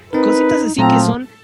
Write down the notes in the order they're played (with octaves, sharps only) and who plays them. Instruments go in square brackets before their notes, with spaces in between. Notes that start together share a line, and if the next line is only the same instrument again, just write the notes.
[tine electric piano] C4 A#4 [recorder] D#4 [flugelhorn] B4
[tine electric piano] A#2 F#3 A3 [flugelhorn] F3 [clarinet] C4 [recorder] A#5